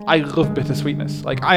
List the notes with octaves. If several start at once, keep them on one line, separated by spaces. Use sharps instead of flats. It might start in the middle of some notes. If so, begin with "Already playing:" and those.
Already playing: G#3
G2 D3 G#3
C3